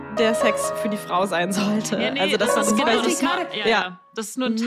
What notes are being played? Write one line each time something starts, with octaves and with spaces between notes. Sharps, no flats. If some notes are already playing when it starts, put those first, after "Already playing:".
Already playing: E2 C#3 E3
D#5
C#5
D#5
D#2 D#3 F#3 B3
B4
C#5